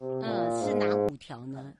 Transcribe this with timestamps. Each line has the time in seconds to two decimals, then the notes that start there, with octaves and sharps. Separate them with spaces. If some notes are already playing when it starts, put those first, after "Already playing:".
Already playing: C3
0.25 A#2
0.61 G#2